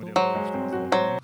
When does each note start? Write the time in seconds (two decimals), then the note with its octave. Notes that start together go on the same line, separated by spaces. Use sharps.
0.16 F#3 C5
0.35 G#3
0.54 C4
0.73 F#4
0.92 F#3 C5